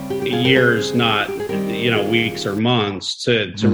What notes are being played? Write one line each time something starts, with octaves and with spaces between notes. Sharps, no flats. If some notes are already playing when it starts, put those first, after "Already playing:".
Already playing: C#3 G3 C4
G4
G4
F4 G#4
G4 A#4
G#4 C5
F4
G4
G#4
D#3 G3 C4 G4 A#4
F4 G#4